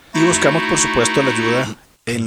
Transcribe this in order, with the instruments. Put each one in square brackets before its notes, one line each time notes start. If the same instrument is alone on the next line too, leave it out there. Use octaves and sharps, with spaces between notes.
[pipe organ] A3 D#4 E4 F#4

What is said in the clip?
Y buscamos, por supuesto, la ayuda en